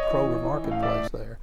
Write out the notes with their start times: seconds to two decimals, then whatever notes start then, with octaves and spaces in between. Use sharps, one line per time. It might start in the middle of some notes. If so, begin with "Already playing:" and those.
Already playing: C#5 D#5
0.10 E3
0.28 E3
0.46 E3
0.64 A2
0.71 F5
0.83 D5 E5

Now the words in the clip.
Kroger Marketplace there.